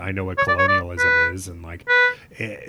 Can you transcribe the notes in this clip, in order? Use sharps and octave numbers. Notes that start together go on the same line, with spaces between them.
C#5
D5
C#5
D5
B4
B4